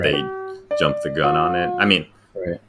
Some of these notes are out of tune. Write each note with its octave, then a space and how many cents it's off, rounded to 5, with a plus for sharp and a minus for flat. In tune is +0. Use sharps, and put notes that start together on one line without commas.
G4 -45
D5 +15
F4 +40